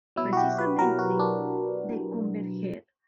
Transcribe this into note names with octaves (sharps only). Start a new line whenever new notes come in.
B2 F#3 E4
F#4
G4
B4
B2 F#3 A#4
F#4
D4